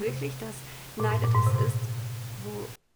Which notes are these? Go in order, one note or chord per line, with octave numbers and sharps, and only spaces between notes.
C3
A#2
G#2
A#2
G#2
C3